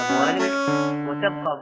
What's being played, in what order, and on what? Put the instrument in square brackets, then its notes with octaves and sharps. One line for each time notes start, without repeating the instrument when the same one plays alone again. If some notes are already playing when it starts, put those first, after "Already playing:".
Already playing: [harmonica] B3
[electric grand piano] C#4
[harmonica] F#3 A3 C#4
[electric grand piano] D3